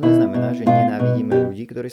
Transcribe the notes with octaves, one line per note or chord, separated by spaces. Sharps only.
B2 E4
B2
B2 F4
B2
B2 G4